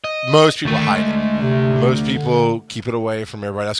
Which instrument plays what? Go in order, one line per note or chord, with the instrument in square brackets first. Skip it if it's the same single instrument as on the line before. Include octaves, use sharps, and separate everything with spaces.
[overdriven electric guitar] D#5
[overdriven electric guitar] D2 A3 [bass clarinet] D#3
[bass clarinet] G#3
C3
D3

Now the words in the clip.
most people hide it. Most people keep it away from everybody else.